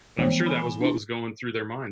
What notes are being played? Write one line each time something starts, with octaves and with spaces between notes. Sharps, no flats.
E3 F3 B3
G#5 B5
D4 E4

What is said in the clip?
But I'm sure that was what was going through their mind.